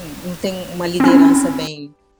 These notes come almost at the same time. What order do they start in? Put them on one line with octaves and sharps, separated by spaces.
C4 C#4 E4